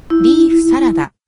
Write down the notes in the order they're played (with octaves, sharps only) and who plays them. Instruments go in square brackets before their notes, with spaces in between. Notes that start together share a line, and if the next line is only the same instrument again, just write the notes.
[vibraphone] E4